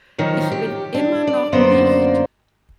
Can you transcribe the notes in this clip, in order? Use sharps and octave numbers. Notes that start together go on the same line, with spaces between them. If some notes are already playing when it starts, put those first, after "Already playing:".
D#3 F3 F#3
G4
D4
D5
F#2 D3 A#3 B3 C5 D5